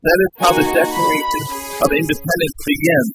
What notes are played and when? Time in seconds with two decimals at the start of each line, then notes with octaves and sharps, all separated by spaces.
0.40 A#3 D#4 F#4 G#5
0.93 B5
1.47 C#4 G#4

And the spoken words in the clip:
That is how the Declaration of Independence begins.